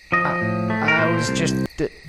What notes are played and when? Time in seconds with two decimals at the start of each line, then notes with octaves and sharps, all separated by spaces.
0.12 F3 D#5
0.41 A2
0.70 A3
0.88 A#4
0.99 A#2 C5
1.27 C2